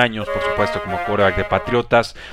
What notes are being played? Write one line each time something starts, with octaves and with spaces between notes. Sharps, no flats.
C5
G#3 C#5
G#3
A#3 D#5
G#3
G3 F5
F3
G3
G#3 D#5
G#3 C#5
A#3 D#5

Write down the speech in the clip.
años, por supuesto, como quarterback de Patriotas.